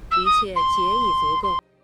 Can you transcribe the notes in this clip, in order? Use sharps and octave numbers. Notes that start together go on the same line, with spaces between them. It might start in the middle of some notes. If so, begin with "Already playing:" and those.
E6
D#6
C6
C6